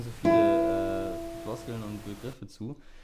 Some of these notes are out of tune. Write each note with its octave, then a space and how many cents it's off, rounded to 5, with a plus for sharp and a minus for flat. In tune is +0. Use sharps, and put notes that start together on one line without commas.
E4 +30